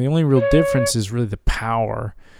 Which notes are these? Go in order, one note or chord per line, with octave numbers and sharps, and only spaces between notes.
C5
C#5